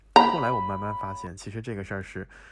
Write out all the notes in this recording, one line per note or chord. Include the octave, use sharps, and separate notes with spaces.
A#5 B5